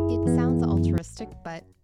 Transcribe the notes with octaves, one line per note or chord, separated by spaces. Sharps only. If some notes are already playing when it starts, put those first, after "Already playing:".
Already playing: F#2 E4 G#4
E3 B3
F#2